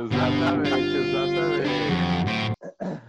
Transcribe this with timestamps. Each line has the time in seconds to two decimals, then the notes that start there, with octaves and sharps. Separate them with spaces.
0.11 G1 B2 C4
0.65 F4
1.65 D4 B4
1.89 F2 F#3
2.27 A2 C5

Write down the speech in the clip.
Exatamente, exatamente.